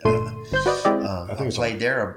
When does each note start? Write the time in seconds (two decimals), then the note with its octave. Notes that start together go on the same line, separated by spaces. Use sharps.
0.05 G1 A#2 D3 A3 C6 D#7
0.51 G1 C5 G6
0.66 F#4 B4 D5 D#5
0.85 G#3 C4 E4 G4 D5 D#5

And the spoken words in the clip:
Uh, um, I I, played there.